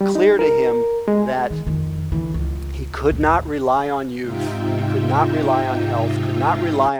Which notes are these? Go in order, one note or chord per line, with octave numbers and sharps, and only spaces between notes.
G3
D#4
A#4
G#3
D#3
F2 D#3
D3 E3
C#2
A#1 D#2
G#2 C3 D#4 F4 E5 G5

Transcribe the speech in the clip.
clear to him that he could not rely on youth, he could not rely on health, could not rely